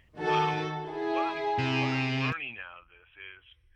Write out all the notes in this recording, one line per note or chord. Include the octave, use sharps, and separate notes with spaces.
D#3 F#4 A4
E4 G#4
C3